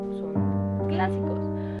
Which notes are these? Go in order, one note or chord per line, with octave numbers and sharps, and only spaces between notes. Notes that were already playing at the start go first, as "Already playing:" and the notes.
Already playing: G3 A#3
G2
G3
D#4